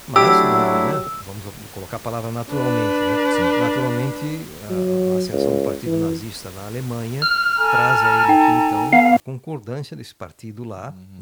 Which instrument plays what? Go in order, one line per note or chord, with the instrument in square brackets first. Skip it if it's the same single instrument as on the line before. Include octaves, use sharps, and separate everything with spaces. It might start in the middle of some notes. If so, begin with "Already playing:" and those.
[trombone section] F#3 [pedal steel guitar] A3 D4 E4 [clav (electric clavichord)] G4 [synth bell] E6
[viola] D4 B4
[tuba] F#3
C#2
E3
[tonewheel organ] F6
[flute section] A4 G#5 A#5
[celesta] D#4 G5
[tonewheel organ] B3 F5